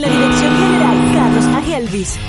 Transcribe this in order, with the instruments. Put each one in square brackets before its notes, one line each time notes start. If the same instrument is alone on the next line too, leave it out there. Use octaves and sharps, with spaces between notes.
[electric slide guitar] D#3 B3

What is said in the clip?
la dirección general, Carlos Agelvis.